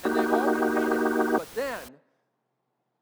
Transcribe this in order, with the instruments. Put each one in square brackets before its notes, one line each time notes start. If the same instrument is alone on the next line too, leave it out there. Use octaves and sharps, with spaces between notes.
[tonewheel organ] A#3 D#4 F#4 G4